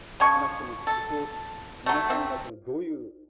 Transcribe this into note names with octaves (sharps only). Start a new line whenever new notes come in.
C#3 F3 G#5 C#6
A4
F#3 A3
C4 E5